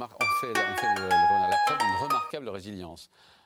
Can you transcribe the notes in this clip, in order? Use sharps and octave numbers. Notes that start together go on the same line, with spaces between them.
D6
F#4
G#5
F6
G#5
G#5
C4
A#5
D#6